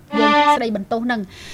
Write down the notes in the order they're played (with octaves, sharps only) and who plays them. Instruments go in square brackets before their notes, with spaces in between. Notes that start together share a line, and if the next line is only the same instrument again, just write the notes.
[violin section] D4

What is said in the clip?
យើងស្ដីបន្ទោសនឹង